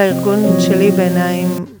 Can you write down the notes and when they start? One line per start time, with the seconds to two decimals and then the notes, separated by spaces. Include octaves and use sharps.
0.10 C3 C4 D#5
0.43 A#2 F3 F#3 C4 C#5 D#5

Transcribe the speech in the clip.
הארגון שלי בעיניים